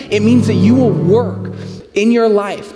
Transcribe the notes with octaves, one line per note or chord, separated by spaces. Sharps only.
G#2 D3 F#3